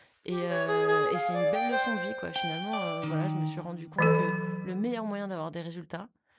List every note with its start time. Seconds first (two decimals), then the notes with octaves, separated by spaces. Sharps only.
0.29 G4
0.49 C#5
0.68 G#4
0.87 G#4
1.13 F5
1.33 D5
1.53 G5
1.71 C5
2.36 G5
2.73 D5
3.03 D#3
3.99 E3 F#3 A4